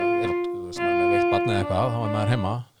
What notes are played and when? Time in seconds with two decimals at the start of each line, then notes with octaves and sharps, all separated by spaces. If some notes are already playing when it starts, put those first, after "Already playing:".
Already playing: F4
0.77 F4
1.60 D4
2.02 D4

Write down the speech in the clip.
ef að, þú veist, maður er með veikt barni eða eitthvað, þá er maður heima.